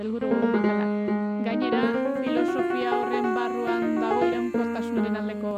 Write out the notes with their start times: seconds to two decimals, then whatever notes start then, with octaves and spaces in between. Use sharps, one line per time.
0.21 C4
0.31 A#3
0.42 A#3
0.54 G#3
0.64 G#3
1.08 G#3
1.51 D#4
1.62 F#4
1.72 A#3
1.83 A#3
1.94 C4
2.05 C#4
2.15 C4
2.26 D#4
2.37 F4
2.48 F#4
2.59 F4
2.70 F#4
2.81 F#4
2.92 G#4
3.03 F#4
3.13 G#4
3.24 F#4
3.67 F4
3.82 D#4
3.96 F#4
4.11 G#4
4.21 F4
4.32 F4
4.54 A#3
4.97 G#3